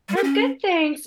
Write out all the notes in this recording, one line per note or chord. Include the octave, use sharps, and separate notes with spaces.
G3
A#4
C#4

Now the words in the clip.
I'm good, thanks.